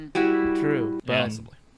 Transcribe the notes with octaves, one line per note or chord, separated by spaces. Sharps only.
G3 E4 F#4 E5